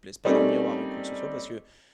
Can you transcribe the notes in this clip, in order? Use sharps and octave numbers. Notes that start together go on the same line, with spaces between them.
G3 A3 A#3 C4 C#4 D#4